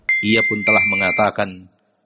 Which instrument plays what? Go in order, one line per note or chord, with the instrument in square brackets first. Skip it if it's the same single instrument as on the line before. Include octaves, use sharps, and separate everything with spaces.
[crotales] C7
D7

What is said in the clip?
ia pun telah mengatakan,